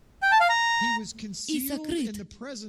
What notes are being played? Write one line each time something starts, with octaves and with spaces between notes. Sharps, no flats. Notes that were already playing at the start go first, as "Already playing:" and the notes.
G5
A5
F5
A#5